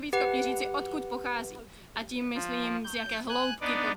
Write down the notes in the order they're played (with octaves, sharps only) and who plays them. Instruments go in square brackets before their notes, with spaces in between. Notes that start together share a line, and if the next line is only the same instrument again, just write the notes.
[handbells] G4 B4 F#5
[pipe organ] F3
G6
G#5 F#6
B3 D4 D#4 D5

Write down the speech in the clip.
být schopni říci, odkud pochází. A tím myslím, z jaké hloubky pod